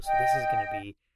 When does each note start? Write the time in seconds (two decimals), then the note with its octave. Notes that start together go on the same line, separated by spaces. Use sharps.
0.05 D#5 G5